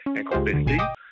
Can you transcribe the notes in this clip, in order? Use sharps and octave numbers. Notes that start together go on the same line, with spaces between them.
C#4
C#2 G#3 F4 G4 C5
D2 D3
G#1 B2 G#5 C7 E7
D#5 G5 D6 D#6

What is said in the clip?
incontesté.